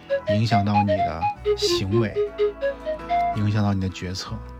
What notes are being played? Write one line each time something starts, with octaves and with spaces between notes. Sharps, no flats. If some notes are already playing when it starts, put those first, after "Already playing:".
C#5
D#5
F5
G#5
D#5
F5
G#5
G#4
G#4
F4
F4
G#4
G#4
C#5
D#5
F5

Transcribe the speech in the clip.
影响到你的行为，影响到你的决策。